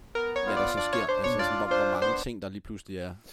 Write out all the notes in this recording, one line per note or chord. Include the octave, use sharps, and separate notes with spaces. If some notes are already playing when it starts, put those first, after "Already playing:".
B3 A#4
C#5
F4
D5
D4 D5
C#5
D4 C5
C#5
F4 D5
D4 C5
B3 C5